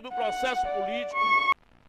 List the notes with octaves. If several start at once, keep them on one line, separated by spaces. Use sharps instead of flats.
F#5
D5
C#6